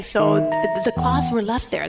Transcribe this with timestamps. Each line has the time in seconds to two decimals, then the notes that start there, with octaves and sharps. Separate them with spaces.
0.19 D#3 E5
0.52 A#5
0.97 E2 F#5 G5